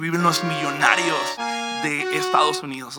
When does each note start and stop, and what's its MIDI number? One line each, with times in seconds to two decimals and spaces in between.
0.20 0.74 51
0.20 0.74 65
0.20 0.74 67
0.20 0.74 73
0.20 0.74 77
0.79 1.30 62
0.79 1.30 66
0.79 1.30 73
0.79 1.30 74
0.79 1.30 76
0.79 1.30 82
1.39 1.84 58
1.39 1.84 77
1.39 1.84 80
2.00 2.58 66